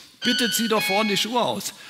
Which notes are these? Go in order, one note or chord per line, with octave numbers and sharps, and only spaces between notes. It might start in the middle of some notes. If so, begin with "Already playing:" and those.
F#6 G6
G#5 C#7